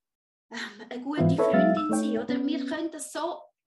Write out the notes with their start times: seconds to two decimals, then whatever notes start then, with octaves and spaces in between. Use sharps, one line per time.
1.18 G#2 E3 B3 C4 E4 F4
1.38 E4 A4 B4 C#5 E5
1.53 F#3 G#3 B3 E5 F5 A6
1.77 E6
1.89 A3 D#4 C#5 G5
2.29 B3 C#4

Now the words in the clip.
eine gute Freundin sein, oder? Wir können das so,